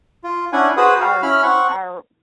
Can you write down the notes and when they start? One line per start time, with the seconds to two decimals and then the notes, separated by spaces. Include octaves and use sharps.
0.24 F4
0.53 C#4 D4 E4 F#5 G#5
0.77 F#4 G#4 B4 C5 F#5 D#6
1.01 F#4 F5
1.22 C#4 E4 B5 F6
1.43 C4 F#5 C#6